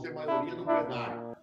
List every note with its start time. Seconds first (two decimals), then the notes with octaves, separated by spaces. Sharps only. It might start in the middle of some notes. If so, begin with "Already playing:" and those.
Already playing: B2
0.28 D4 E4
0.66 A#2 D4 E4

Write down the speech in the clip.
ter maioria no plenário